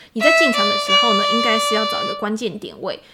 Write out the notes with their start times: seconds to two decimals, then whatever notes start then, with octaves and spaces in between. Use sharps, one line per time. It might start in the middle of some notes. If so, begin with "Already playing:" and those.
0.21 E5
0.55 D5
0.88 D5